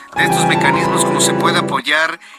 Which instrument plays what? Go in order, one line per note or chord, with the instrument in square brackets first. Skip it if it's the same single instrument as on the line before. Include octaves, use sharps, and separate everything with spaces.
[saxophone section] F2 C#3 E3 G3 [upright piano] G#5
[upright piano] G5
G#5
A5
A#5
C6
B5